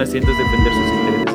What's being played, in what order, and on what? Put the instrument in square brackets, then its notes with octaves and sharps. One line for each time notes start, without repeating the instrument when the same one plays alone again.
[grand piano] A#3 [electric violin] B5
[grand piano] G#2
D#3
G#2
A#3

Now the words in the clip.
haciendo es defender sus intereses